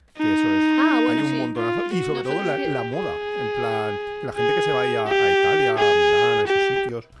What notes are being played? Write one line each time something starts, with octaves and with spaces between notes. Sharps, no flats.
D#4
F4
F#4
G4
G#4
G#4
G4
G#4
G4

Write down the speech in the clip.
Que eso es. Ah, bueno, Hay un sí. montonazo. Y sobre todo la, es que- la moda. En plan, la gente que se vaya a Italia, a Milán, a esos sitios.